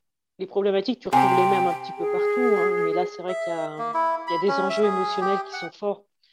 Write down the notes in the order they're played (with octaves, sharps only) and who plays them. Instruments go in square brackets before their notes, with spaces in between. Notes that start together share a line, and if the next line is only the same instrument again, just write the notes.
[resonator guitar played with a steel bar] C3 [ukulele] C5 G#5 [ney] G5
[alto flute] G#4
[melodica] E5
A#3
E4
B5
C#4
E5
G#4
G4
F#5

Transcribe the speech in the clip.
les problématiques, tu retrouves les mêmes un petit peu partout, hein, mais là, c'est vrai qu'il y a, des enjeux émotionnels qui sont forts.